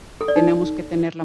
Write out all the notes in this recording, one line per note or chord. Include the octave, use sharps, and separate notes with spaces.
A4
D5
D#4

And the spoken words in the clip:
tenemos que tenerla